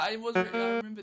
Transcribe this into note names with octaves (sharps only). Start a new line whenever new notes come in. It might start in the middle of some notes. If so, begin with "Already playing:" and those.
F#3
A#3